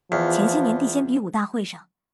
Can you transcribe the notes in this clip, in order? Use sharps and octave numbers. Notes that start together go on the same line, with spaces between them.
E2 F3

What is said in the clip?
前些年地仙比武大会上，